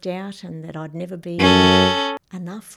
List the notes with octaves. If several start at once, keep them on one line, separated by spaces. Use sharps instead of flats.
F#2 C#4 A4